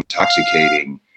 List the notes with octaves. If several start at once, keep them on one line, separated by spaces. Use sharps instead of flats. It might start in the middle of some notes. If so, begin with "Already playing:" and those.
F5